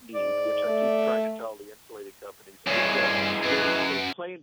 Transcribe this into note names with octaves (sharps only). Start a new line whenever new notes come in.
G#2 D5
A3
G2 E3 G#3 C#5
F#2 B4